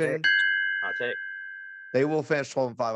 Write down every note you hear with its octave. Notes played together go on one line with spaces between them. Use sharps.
G6 G#6 C7 F#7